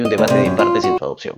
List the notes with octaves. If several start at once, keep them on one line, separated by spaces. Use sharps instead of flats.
D#5
D2
C3
F#2
F4
F#4